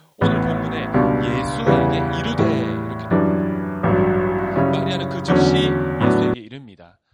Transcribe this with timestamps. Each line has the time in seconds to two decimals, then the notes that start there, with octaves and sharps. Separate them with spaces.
0.21 A1 A2 E3 B3
0.94 C#2 B2 G3 D4
1.66 E2 C#3 E3 G3
2.39 A2 E3 G3
3.11 F#2 E3 G3 D4
3.83 A1 G2 F#3
4.56 F#2 C#3 G3 C#4 E4
5.28 E2 D3 F#3 C#4
6.01 A2 F#3 B3 D4